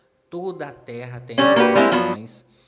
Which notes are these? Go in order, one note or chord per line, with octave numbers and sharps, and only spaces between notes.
D3 G3 C#4
A#3 F#4 G4 B4
G3 G#3 A#3 C4 C#4 E4
F3 F#3 B3